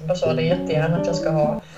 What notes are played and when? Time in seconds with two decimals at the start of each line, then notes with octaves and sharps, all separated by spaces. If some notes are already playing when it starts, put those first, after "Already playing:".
0.25 B2 G4
0.49 F#3 C#4
0.72 D3 B4
0.96 G3 D4 D5
1.13 C#5
1.19 E3 D5
1.43 A3 D5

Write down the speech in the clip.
ambassaden jättegärna att jag ska ha.